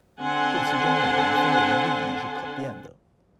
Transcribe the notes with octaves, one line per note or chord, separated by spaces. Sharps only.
D3 C4 F#5 G#5 A5 C6